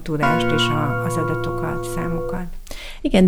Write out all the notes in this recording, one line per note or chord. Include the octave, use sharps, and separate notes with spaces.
A#2 F4 B4 C#6 F6